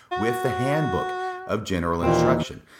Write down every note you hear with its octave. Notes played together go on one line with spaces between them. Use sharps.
F#4
D#2 A#2 E3 C4 D#4